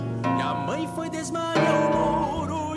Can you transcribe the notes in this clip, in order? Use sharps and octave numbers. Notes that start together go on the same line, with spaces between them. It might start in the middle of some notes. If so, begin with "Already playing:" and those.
F2
A2 D#3 G3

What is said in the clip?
E a mãe foi desmanhar o moro.